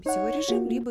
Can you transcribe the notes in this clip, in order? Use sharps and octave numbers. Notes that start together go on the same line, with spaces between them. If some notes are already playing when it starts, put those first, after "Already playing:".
D#4 C#5 F#5
A#3 F4 F#4